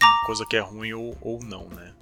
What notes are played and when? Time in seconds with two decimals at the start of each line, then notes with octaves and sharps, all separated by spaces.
0.01 A#5 D6 A#6